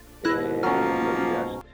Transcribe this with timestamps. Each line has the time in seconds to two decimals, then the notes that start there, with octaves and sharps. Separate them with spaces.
0.24 G#2 B2 E4 F#6 A#6
0.63 F3 F#3 A#3 C#4 F6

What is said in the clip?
eh, medidas